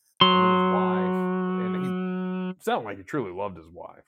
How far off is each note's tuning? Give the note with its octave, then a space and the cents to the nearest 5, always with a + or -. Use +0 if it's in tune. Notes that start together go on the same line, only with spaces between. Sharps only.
F#3 -10 C6 +0